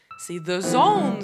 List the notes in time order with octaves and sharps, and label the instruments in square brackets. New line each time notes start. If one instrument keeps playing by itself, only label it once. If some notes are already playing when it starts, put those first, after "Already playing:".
[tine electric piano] E6
[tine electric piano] D3 F3 C4 [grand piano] E3 B3
[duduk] G3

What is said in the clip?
c'est The Zone.